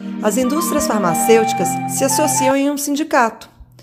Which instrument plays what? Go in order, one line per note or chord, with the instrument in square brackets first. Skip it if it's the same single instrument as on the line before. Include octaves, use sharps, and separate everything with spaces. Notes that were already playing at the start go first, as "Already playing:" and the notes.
Already playing: [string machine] G3 A#3 D#4 A#4
[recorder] D6
C6
D6
D#5
D#5
G5
[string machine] C3 F3 C4
[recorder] A5
G5
A5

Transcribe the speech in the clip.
as indústrias farmacêuticas se associam em um sindicato.